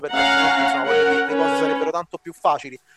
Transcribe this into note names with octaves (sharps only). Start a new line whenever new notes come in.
C#4 F5 F#5 A#5
C#4 A#4 F#5
C#4 B4